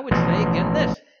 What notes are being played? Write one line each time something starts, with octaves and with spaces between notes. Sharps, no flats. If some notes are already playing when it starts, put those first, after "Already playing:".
A1 B2 E3 F3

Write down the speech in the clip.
would say again this